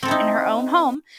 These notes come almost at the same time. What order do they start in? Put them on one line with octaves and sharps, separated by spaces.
C4 A4 E4 D#4